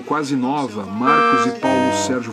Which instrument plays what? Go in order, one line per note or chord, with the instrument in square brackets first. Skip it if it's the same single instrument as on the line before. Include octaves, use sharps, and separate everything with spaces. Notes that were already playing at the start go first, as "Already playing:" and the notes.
[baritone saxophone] A#3 [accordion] D6 E6 G6
[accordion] G2 [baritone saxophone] D#4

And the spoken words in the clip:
quase nova, Marcos e Paulo Sérgio